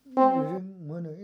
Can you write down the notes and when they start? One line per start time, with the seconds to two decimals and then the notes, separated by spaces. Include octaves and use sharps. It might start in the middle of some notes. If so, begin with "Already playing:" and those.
0.17 C4